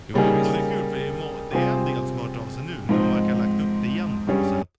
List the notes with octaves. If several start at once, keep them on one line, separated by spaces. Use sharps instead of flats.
C#3 G3 A#3 D#4 G#4
C3 G3 C4 F4 G#4
G#2 F3 C4 D#4
G2 G3 C#4 G#4